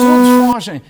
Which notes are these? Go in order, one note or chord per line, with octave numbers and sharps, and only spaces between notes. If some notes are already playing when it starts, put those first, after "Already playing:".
Already playing: B3